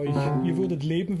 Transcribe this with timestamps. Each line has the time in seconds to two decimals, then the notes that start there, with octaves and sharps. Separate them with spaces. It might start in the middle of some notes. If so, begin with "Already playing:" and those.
0.06 D3
0.16 C#3
0.25 D3
0.34 C3